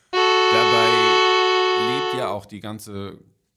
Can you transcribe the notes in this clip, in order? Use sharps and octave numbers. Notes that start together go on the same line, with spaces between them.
F#4 A4